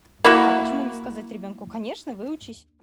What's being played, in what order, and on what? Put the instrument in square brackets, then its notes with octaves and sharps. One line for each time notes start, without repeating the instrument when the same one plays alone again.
[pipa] A#3 E4 F#4